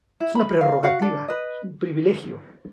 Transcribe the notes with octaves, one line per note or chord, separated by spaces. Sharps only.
E4
B5
F5
F#4 F5 F#5
D4 A4
B4 D#5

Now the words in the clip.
es una prerrogativa, es un privilegio,